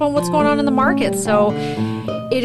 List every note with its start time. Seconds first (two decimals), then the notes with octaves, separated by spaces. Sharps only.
0.16 F3
0.40 A3
0.82 C#4
1.04 G3
1.25 D2
1.50 D3
1.77 A2
2.08 D#5